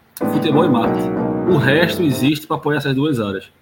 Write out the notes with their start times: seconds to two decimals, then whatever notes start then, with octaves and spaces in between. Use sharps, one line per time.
0.21 A2 E3 G#3 B3 D4
0.52 A2 E3 G#3 B3 D4
0.84 C#2 B2 F#3 A#3 D#4
1.15 C#2 B2 F#3 A#3 D#4
1.47 G2 E3 A3
1.79 G2 E3 A3
2.12 C3 D#3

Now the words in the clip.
futebol e marketing. O resto existe para apoiar essas duas áreas.